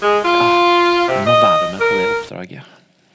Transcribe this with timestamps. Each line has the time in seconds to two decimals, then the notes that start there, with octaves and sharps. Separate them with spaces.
0.02 G#3
0.24 F4
1.08 C3
1.27 D#5
1.80 A#4